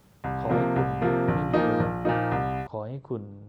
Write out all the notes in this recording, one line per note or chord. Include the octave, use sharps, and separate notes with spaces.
C2
C3 F3 A#3
C2
C3 F3 A#3
A#1
A#2 F3 A#3 D#4
A#1
A#2 F3 A#3 D#4
C2